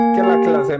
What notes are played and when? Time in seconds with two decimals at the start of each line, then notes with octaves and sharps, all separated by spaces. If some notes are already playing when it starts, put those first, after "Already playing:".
Already playing: A#3 G#5
0.23 G4